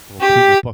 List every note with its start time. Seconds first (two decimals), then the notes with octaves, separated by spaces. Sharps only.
0.21 G4